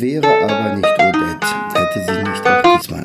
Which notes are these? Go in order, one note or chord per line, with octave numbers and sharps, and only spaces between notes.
A4
C#4
D#5
F5
D#4
G#3
D#5
A3
G2
B3
F4